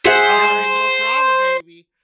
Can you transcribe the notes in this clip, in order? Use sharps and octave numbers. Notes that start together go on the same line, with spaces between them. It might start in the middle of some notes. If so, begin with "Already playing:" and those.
G#4 C5 E5 F#5